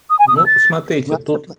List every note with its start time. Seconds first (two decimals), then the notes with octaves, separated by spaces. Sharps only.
0.10 D#6
0.19 G#5
0.28 D#6
0.37 E6
0.46 A6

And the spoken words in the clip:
Ну, смотрите, значит, тут...